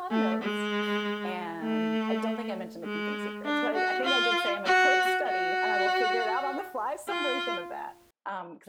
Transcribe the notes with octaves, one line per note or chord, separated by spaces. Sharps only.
A3
G#3
A3
G#3
D4
F#4
F4
F#4
F#4
F4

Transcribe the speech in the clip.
lot of notes." And I don't think I mentioned the keeping secrets, but I think I did say I'm a quick study and I will figure it out on the fly, some version of that because